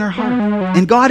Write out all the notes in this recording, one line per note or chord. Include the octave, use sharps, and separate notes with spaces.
B3
G#3
F#3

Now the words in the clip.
her heart. And God